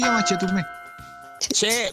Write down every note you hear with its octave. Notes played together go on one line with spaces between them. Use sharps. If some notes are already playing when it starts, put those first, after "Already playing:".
F5 E6 F#6 G6 C7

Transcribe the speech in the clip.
llama Chetumé. Che